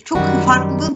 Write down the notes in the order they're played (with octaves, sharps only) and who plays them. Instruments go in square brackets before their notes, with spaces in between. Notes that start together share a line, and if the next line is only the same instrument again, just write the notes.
[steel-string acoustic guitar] F#2 D#3 G3 F#4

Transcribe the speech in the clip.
çok farklılığın